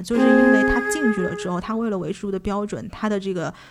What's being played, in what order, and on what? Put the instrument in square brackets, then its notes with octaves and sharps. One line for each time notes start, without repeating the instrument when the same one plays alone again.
[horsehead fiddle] C4 [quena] G#4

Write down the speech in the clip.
就是因为它进去了之后，它为了维持住的标准，它的这个